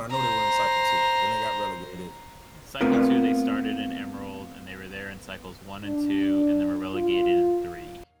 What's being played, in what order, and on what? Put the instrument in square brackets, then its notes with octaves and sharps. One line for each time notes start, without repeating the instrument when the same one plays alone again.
[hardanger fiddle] C5 A#5
[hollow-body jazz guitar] A3 B3 C4 F4 A#4 B4
[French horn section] D4
F4